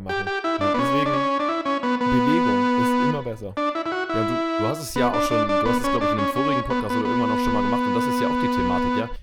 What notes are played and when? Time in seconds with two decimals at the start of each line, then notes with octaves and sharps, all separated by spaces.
0.09 G4
0.27 G4
0.44 E4
0.61 D4
0.74 B3
0.79 C#4
1.06 D4
1.13 C#4
1.39 D4
1.49 E4
1.65 C#4
1.83 B3
2.01 B3
3.57 D4
3.75 E4
3.86 E4
3.92 F#4
4.09 E4
4.96 B3
5.13 D4
5.31 D4
5.49 D4
5.66 B3
5.84 C#4
6.01 D4
6.18 C#4
6.36 C#4
6.70 B3
6.90 B3
7.05 B3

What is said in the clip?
machen. Ja. Deswegen, Bewegung ist immer besser. Ja, und du, du hast es ja auch schon, du hast es, glaube ich, in einem vorigen Podcast oder irgendwann auch schon mal gemacht und das ist ja auch die Thematik, ja,